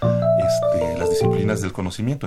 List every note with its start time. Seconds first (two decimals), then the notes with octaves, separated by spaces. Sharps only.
0.02 A#2 F3 D5
0.22 E5
0.42 E5
0.63 D5
0.81 A#4
1.01 A4
1.21 A#2 F3 G4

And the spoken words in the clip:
este, las disciplinas del conocimiento.